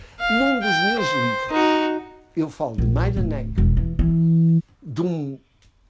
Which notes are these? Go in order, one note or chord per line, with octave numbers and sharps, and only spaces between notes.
F5
G5
C5
D#4 F#4
A#1
D1
E1
E3
E3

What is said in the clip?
Num dos meus livros, eu falo de Meideneck, de um.